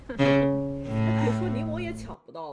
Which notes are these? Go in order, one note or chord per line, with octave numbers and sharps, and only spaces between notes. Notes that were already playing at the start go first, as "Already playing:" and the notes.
C#3
A2